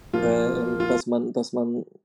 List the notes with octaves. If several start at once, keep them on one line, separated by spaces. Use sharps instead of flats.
A#2 F3 A#3 F4
F4